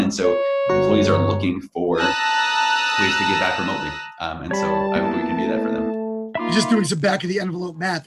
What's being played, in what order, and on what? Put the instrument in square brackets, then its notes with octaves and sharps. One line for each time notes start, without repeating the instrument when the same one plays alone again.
[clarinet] C#5
[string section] G1 [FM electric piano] F#4 A#5 C#6
[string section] A5 A#5 D#6 E6 F#6 A#6
[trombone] G3 [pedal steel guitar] C#5 B5 [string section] A5
[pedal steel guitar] A#3 B3 E4
[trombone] A3
[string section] A#3 D#4 F4 [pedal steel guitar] E5 B5 D6